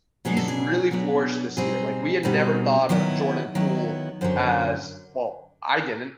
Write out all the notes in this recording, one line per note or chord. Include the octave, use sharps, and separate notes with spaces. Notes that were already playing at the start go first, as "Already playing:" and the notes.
B2 F#3 B3 D4 G#4
A4
G#4
B2 F#3 B3 D4
B2 G3 C4 D#4 G#4
B2 G3 C4 D#4
D#3 F#3 B3 E4
D#3 F#3 B3 E4
F#2 D3 F#3 C5